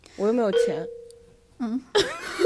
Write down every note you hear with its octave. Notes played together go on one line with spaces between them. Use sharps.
A#4 B4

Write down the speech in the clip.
我又没有钱。嗯